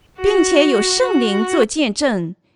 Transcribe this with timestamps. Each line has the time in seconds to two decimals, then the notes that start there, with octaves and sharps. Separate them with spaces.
0.19 F#4
1.02 F#4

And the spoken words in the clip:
并且有圣灵做见证，